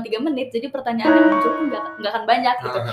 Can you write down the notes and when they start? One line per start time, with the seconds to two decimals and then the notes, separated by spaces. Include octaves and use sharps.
1.05 D#4 E4 C#5 A#5 F#6
1.32 C#6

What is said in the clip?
tiga menit, jadi pertanyaan yang muncul pun nggak nggak akan banyak gitu.